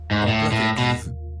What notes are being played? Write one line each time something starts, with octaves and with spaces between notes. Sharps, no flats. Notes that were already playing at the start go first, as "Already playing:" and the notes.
G#2
A2
A2
B2